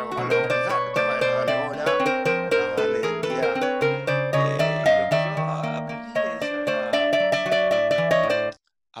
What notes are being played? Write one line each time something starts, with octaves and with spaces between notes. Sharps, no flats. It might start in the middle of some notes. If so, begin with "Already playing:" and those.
Already playing: A3
F#4
B2
A#4 C5
B2
C5 D5
B2 B4 C#5
A3 C5 D5
B2 C5 D5
C4 D5 E5
A3
B4 C#5
C4
A#4 C5
F3 A#4 C5
G#2 A#4 C5
A3 A4 B4
E3 G#4 A#4
A4 B4
C4
A#4 C5
C4
B4 C#5
C#3 A#4 C5
C#3 C5 D5
C#3 C#5 D#5
D#3 D5 E5
F#2 D#5 F5
D#3 D5 E5
D#3
A#3
A#3
A3 C#5 D#5
D4 C5 D5
A3 C5 D5
D4 D5 E5
D5 E5
F#3
D5 E5
F#3
D5 E5
A2 D5 E5
D5 E5
E3
C#5 D#5
A2
C5 D5